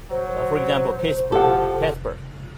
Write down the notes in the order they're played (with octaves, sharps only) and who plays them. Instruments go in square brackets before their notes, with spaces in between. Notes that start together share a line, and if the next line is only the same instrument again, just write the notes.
[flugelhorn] F#3 [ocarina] C5
[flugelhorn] F3 [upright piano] G4 F#5 [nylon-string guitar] A4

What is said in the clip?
Uh, for example, Casper, Casper,